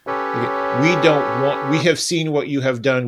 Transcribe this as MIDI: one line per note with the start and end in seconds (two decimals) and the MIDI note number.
0.07 1.81 61
0.07 1.81 67
0.07 1.81 69
0.07 1.81 71
0.07 1.81 73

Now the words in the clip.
again, we don't want. We have seen what you have done.